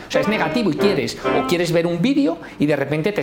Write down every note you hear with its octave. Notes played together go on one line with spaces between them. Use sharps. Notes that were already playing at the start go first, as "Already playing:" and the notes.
C4
D4
D#2 D3 G3 D#4
D2 C3 G3
D2 C3 G3 C4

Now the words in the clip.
O sea, es negativo y quieres, o quieres ver un vídeo y de repente te